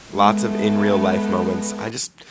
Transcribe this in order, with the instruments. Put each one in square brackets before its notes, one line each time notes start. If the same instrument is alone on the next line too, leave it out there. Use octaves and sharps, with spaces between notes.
[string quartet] G#3 A3 B3